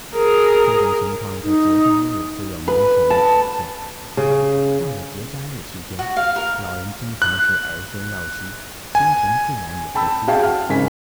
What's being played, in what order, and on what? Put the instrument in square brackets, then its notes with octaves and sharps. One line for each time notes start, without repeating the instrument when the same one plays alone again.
[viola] G#4 A#4
[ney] D#4
[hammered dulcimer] B4
A5
[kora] C#3
[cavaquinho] F#4
F5
A#4
[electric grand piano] F#6
G#5
[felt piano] G5 A5 B5 E6
F#4 G#4 F5 G5 A5
F6
G#1 C#3 G#5 B6